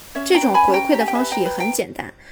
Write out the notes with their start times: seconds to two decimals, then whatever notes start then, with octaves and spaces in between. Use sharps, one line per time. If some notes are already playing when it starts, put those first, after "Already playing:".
0.15 C#4 C#5 E5
0.34 G5 A#5
0.42 B4
0.54 G#5 B5
0.68 C#4
0.74 G5 A#5
0.93 G4 A#5
1.00 G#5
1.08 G5
1.15 B4 E5 G#5
1.32 G5 A#5
1.45 B4
1.60 G5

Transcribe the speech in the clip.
这种回馈的方式也很简单，